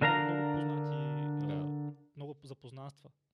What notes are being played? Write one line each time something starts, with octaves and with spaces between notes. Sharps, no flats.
D3 D4 A#4 F5 A#5